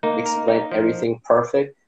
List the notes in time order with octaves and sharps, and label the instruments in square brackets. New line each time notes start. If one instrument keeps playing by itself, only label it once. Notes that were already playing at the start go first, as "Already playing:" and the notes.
[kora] A#3 [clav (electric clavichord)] D#4
[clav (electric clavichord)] A#4
D#4
F3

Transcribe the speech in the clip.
explain everything perfect.